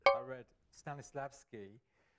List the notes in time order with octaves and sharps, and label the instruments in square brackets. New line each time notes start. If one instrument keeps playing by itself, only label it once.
[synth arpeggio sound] C#5 G5 C6 D6